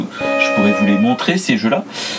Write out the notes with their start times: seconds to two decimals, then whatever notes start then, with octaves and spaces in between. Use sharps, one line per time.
0.21 C#4 B4 D#5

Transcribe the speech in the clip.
je pourrais vous les montrer ces jeux-là.